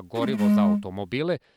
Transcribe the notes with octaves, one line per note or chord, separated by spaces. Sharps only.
F4
C#4
G#3
A3
G#3